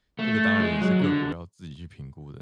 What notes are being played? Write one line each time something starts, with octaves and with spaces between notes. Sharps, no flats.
A3
G#3
F#3
D3